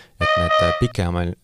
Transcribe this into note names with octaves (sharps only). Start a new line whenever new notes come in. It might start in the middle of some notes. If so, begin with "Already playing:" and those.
D#5
D#5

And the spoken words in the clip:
et need pikema,